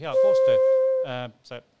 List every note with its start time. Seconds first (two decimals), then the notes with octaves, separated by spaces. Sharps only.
0.13 C5